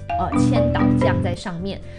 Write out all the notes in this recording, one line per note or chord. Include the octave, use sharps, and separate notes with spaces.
E2 F5
B2 G3 B3 D4
E2 D5
B2 G3 B3 D4
G2 C5